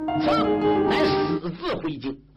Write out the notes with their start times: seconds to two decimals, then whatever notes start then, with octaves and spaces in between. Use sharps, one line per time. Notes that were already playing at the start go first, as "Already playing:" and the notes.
Already playing: D#4
0.08 F5
0.15 D#3
0.26 D5
0.38 G#3
0.44 G#4
0.61 D#3 G#4
0.75 G4
0.86 D#4
1.00 G4
1.09 D#3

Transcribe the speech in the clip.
此乃私自回京，